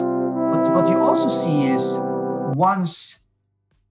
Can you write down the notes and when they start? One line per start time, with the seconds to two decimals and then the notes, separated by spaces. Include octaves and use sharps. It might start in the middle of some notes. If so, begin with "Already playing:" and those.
Already playing: C3 G3 C4 F4
0.33 E4
1.18 C3 E3 G3 B3
1.61 G4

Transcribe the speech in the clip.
But what you also see is once